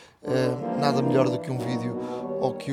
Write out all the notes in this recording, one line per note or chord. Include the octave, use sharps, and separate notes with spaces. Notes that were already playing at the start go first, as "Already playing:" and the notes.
D3 C#4
E3 F3 G3 A#3 D4 E4
E3 D4
F#2 A#2 F#3 A#3 B3 D#4
B2
D#2 D#3 G3 C#5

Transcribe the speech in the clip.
eh, nada melhor do que um vídeo ou que